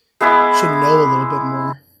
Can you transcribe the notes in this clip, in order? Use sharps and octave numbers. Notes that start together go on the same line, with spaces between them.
G#3 B3 E4 D6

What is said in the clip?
should know a little bit more